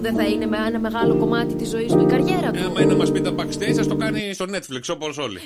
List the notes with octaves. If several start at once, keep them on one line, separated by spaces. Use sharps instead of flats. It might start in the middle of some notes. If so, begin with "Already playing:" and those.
Already playing: A#2 A3
A#2 A3 D#4
D3 F3 A#3 D#4 G4
D3 F3 A#3 D#4 G4
D3 G3 A#3 D#4 A4
D3 G3 A#3 D#4 A4